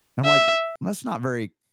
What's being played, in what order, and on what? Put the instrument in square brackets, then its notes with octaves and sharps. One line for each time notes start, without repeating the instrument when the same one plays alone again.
[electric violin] E5